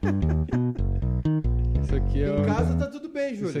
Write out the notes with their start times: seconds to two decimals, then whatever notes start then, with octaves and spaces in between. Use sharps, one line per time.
0.03 G2
0.22 D#2
0.53 B2
0.78 F#1
1.02 B1
1.25 D#3
1.44 A#1
1.75 C#2
1.89 F#1
2.38 G2
2.58 E2